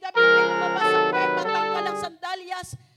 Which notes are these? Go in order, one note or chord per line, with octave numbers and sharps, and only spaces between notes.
C#3 F3 G#3 A#4
A#4
C3 D#3 F#3 A4
B4
D3 G3 A4
G#4